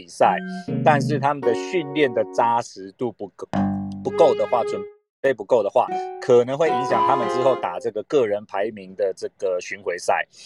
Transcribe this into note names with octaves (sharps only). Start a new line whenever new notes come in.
F#3 F5 G6
C3 D#3 G#3 A#3 C#4
C#4 F#4 A#4 F#5 A#5 C#6
G1
G#4
F#4 G5
F#4 G4 B4
C#4 F4 G#4 G#5 B5
G4 C5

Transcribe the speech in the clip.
比赛，但是他们的训练的扎实度不够，不够的话，准备不够的话，可能会影响他们之后打这个个人排名的这个巡回赛。